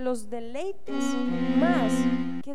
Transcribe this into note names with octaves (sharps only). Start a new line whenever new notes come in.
B3 C#4
F3 C4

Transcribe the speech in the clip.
los deleites más que